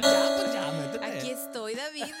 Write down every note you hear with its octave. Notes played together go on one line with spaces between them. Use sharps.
C#4 D4 E4